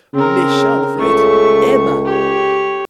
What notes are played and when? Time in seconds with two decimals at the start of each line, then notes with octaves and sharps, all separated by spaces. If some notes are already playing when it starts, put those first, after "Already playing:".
0.14 C#3 C4 A#4
0.98 C#2 A3 C#6
2.05 G4 C#5